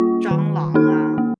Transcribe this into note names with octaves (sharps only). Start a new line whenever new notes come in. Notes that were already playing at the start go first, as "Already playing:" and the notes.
Already playing: G3 A#3 F4
D#3
A#3 D#4 A4
A#3